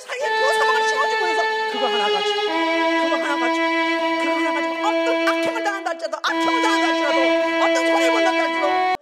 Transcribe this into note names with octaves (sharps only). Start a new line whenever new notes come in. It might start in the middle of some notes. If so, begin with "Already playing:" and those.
A4
A4
G#4
E4
E4
E4
E4
E4
E4
E4
F#4